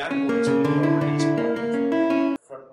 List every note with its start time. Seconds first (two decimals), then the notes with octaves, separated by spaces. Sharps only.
0.11 C#4
0.29 A#3
0.47 C#3
0.65 D3
0.83 E4
1.01 D3
1.19 E4
1.38 A#3
1.56 A#3
1.74 C#4
1.92 E4
2.10 C#4